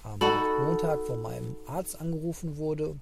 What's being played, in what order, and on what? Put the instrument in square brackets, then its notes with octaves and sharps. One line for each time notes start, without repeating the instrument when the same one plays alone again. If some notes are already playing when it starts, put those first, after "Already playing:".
[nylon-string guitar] D#4 F#4 A4 [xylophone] B5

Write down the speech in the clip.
am Montag von meinem Arzt angerufen wurde,